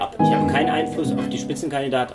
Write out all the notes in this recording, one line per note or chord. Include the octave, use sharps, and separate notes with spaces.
D#3 G#3 B3 G#5
F#5
C#3 G#3 B3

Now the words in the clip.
ab. Ich habe mhm. keinen Einfluss auf die Spitzenkandidat,